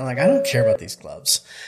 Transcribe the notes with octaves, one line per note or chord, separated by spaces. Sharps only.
C#5
C#5